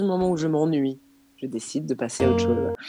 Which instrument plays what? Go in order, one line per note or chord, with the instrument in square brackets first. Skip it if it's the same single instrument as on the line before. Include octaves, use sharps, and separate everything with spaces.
[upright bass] C#4
[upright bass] F#2 [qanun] A#3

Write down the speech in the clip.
du moment où je m'ennuie, je décide de passer à autre chose.